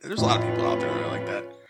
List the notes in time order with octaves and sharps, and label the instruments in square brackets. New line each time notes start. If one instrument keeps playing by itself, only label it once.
[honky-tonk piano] A1 F2 A2 [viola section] C#4 F4 B4